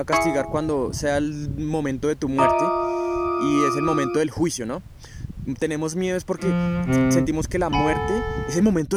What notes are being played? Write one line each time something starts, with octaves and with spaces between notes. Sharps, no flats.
E4 G#4 C#6
F4 D#5 E5 A#5 D6 D#6
F3
C3
A4 F#5 G#5 B5